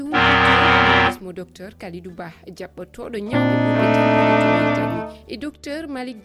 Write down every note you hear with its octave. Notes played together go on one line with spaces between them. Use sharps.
E2 A#2 F#3 B3 C4 A#4
A#2 C4 D4 D#4
A3